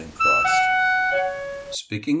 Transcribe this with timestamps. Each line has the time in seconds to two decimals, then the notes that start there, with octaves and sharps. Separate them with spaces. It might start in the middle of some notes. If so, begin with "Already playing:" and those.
0.20 E6
0.45 F#5
1.12 C#5